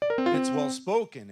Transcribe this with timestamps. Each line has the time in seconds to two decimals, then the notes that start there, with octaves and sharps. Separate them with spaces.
0.02 D5
0.10 A#4
0.18 C4
0.26 F4
0.34 C4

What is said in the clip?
it's well spoken.